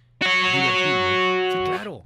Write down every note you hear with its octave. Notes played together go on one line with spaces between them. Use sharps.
F#4 C#5